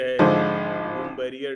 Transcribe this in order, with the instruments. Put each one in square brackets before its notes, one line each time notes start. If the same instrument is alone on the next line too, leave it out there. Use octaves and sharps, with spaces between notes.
[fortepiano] G#1 D3 F3 G#3 C5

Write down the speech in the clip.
है बूम बैरियर